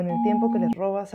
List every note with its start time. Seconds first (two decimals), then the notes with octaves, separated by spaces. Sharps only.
0.09 A#3 G#5
0.50 A#3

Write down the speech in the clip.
en el tiempo que le robas